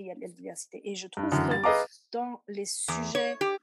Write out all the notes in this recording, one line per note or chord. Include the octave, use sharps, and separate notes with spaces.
G2
F#2 D3 E3
G3 A6
G#4 B4 D#5 F5 A#5 D6
E2
C#5
G4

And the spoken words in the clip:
Il y a de la diversité. Et je trouve que dans les sujets